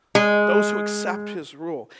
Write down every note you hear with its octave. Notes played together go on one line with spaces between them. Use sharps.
G#3